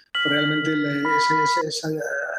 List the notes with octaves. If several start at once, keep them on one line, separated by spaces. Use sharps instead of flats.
F6 B6 F#7
B5 F6 B6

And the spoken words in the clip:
pues realmente ese, ese, esa,